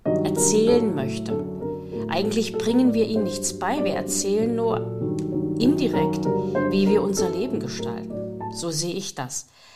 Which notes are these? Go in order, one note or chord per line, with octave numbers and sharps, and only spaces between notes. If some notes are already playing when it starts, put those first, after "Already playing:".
G2 D#3 F#3 D#5
G2 D#3 F#3 A#4
A2 F#3 A4
A2 F#3
F#2 D3 F#3 A4
F#2 D3 F#3 A#4
A2 F#3 A#4
A2 F#3 A4
A2 F#3 A4
A#4
A2 F#3 D5
G2 F#3 C5
G2 F#3
G2 F#3 D5
C5
G2 F#3
A#2 F#3
A#2 F#3 A4
G2 D#3 F#3
G2 D#3 F#3
F#2 D#3 F#3
F#2 D#3 F#3 A#4
G2 D3 F#3 A#4
G2 D3 F#3 C5
F#2 F#3 A#4
F#2 F#3 A4
A2 F#3
A2 F#3 A#4
A2 F#3 D5
A2 F#3 A5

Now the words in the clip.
erzählen möchte. Eigentlich bringen wir ihnen nichts bei, wir erzählen nur indirekt, wie wir unser Leben gestalten. So sehe ich das.